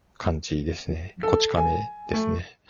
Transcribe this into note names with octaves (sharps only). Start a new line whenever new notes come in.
A4
G#5
A3